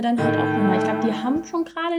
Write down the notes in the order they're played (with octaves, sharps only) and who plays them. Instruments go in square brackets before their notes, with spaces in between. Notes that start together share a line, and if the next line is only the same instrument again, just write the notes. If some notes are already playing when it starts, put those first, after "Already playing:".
[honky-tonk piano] A2 D#3 [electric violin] A3 G5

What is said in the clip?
dann halt auch nochmal. Ich glaube, die haben schon gerade